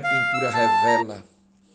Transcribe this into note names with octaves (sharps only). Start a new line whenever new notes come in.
F5
E6
A5
A#5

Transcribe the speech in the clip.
pintura revela.